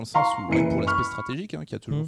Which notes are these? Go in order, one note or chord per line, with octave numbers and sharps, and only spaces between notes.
F5 A#5 C6 C#6
F#1 E3 C#7
B5 C#6 F6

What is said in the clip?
le sens où rien que pour l'aspect stratégique, hein, qui a toujours Mhm.